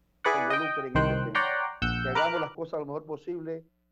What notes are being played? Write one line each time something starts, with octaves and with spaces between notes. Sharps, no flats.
E4 G#4 B4 D5 F#5
D#5 G5
C2 D#3 C5 G5 F#6
C#5 D5 F#5 G5 A#5 C6
A#1 F#5 E6 G6
A#4 B4 D6 F6 F#6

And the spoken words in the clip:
se involucre en este tema, que hagamos las cosas lo mejor posible,